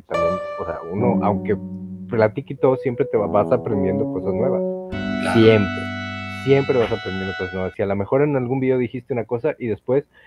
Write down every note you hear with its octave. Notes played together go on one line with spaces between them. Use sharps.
D5
G2 F#3
B4
E2
C#3
F#3
G2 B3 E5 F#5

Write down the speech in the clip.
también, o sea, uno, aunque platique y todo, siempre te vas aprendiendo cosas nuevas. Siempre, siempre vas aprendiendo cosas nuevas. Si a lo mejor en algún video dijiste una cosa y después